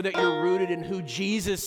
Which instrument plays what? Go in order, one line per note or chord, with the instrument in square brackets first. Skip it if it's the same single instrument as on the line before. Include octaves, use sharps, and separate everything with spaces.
[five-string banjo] F4 A#4